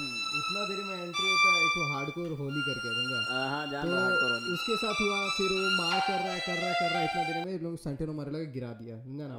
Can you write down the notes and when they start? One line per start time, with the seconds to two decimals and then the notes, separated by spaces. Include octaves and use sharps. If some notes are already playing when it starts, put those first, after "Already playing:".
Already playing: E6
1.15 D6
2.51 F6
3.88 F6
4.56 E6
4.90 D6
5.25 E6
5.59 F6
5.93 G5
6.27 E5
6.61 F5
6.95 G5